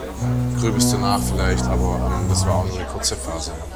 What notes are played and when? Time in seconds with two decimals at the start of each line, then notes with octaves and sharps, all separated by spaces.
0.19 B2
0.73 B2 B3
1.14 B1
2.13 G#1 F#2